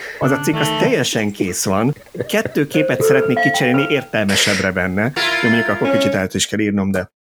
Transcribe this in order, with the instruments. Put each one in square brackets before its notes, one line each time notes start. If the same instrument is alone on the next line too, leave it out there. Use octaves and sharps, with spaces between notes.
[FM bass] C#3 [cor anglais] D4
[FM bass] D#3 [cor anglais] A3
[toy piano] C5
A4
B4
F5
G5
B4
[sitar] E4 F4 A#4
[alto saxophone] C#4